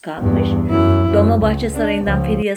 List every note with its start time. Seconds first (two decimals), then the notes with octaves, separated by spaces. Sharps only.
0.19 E2 G2
0.70 F#2 E4
1.09 F#2
1.42 C#2
1.74 D4
2.04 C#2 F3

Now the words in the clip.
kalmış. Dolmabahçe Sarayı'ndan Feriye